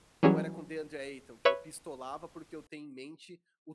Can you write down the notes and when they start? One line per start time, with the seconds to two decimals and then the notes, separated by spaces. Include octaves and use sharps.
0.23 E3 F#3 G3 C#4 G#4 C#5
1.45 B4 C#5 E5 C#6 G#6